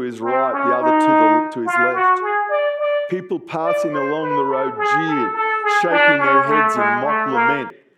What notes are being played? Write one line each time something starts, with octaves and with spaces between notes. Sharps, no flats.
C4
C#4
D#4
F4
F#4
G#4
D5
D5
D5
C5
B4
A4
G#4
A4
A4
G#4
D4
C#4
A3
G#3
A3
A#3